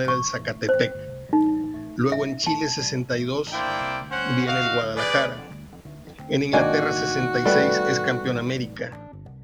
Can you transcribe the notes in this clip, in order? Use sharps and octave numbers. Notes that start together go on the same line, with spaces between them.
C#6
C5
D#4
E5
A5
A#3 E4 C5 D5 G5
C#4 C5 F#5
F#4 D#5 F5
G#4 B4 D5
D#3 A#3 D4 F#4 G#5
G3 A3 B3 F#6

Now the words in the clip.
era el Zacatepec. Luego en Chile 62 viene el Guadalajara. En Inglaterra 66 es campeón América.